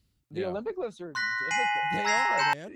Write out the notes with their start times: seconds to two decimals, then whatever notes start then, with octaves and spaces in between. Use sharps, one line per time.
1.15 C6 F#6 A#6 B6
1.51 G#5 B6 C7 D#7 F#7
2.05 A#5 E6 G#6 A#6 C7 F7
2.38 A5 C6 G6 C#7 E7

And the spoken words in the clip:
The yeah, Olympic lifts are difficult. they are, Like, man.